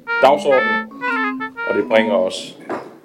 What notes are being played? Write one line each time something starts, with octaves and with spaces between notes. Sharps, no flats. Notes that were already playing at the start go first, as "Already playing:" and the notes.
A#4
G#3
G#4
A3 A4
C#4
B4
C4 A#4
A4
G#4
A4
A#4
B3
A#3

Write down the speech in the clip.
dagsorden. Og det bringer os